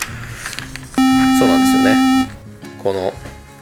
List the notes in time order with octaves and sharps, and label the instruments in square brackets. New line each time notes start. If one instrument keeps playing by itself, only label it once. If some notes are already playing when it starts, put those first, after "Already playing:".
[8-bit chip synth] C4